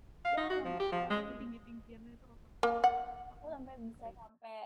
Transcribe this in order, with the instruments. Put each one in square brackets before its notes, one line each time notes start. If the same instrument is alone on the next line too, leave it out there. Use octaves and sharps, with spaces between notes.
[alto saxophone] F5
D#4
F#4
F3
G4
F3
G#3
[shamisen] A#3
F#5